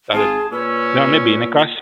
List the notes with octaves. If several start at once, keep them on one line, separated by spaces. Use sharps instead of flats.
G#1 F4 G#4 A5
A#2 C#4 B4 E6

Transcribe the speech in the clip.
Tātad vēl nebija nekas.